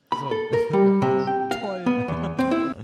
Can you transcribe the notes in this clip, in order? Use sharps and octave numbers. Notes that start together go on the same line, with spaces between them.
B5
A4
A#4
G3
C3
G5
F5
B3
E2
C4
E4